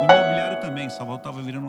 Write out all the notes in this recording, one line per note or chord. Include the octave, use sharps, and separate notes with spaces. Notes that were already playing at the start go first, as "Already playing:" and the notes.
Already playing: G#1 B3 E5
C#5 F#5